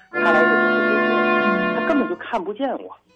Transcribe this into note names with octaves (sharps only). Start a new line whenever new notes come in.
B2 D3 A3 B3 F4